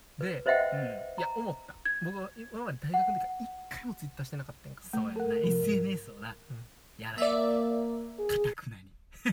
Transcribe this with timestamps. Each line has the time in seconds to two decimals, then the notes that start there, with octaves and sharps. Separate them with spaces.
0.21 B4
0.46 B4 C5 D#5 E5 F#5 G5
1.18 A#5
1.85 G#6
2.94 F#5
4.93 A3
5.16 A4 A#4 F#5
5.44 C3 F3
5.63 G#2
7.18 A#3 D5 E5
8.19 G#4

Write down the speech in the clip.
で、うん。いや、思った。僕は今まで大学の時から一回もツイッターしてなかったんか。そうやねんな。SNS をな、うん。やらへんねん。かたくなに。